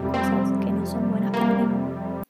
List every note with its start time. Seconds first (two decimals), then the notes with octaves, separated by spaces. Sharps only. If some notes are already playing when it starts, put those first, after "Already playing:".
Already playing: F2 C3 G3
0.14 C4
1.34 A#3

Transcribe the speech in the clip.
cosas que no son buenas para mí.